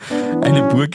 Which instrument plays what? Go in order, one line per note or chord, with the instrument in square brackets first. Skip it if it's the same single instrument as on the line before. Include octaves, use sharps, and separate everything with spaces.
[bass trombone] B3 [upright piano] D4
[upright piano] D4
E3
[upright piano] F#3 [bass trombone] C#4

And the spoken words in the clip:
eine Burg